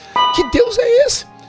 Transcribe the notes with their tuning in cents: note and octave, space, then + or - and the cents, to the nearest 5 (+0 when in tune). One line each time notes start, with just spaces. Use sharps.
B5 +0 D#6 -35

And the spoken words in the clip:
Que Deus é esse?